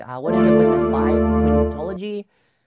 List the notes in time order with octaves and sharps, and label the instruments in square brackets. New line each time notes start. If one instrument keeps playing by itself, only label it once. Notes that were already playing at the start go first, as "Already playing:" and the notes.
[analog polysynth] D#2 A3 F4 A4 D5